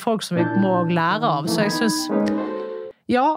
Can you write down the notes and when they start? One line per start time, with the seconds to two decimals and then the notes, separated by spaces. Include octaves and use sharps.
0.36 A#2 D4 E4 A5 G6
1.10 D#3
1.44 F2 D#3 E3 A3 A#3
1.61 B3 D#4 G5 B5 G#6
2.09 G#3 A#3 C#4 D#4 B4 C#5
2.38 F#4 A4 C5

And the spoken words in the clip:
folk som vi må lære av. Så jeg syns Ja,